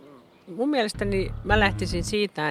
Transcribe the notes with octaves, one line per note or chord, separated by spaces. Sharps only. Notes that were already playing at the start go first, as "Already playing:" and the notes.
D1
G#2
C3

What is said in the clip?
Mun mielestäni mä lähtisin siitä,